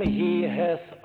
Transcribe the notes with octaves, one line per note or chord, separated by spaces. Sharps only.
G#3 C#4